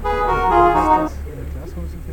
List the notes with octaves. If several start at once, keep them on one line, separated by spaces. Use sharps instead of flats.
G#4 B4
F#4 A#4
F4 G#4
G#4
D#4 F#4
D#4